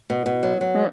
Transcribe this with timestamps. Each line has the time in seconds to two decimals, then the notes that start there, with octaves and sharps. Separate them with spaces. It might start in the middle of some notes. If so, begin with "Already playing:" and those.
0.10 B2
0.26 B2
0.43 F#3
0.61 F#3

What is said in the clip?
Mm.